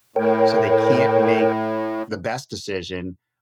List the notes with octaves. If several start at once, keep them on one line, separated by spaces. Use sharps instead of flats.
A2 A#4 C#5 G5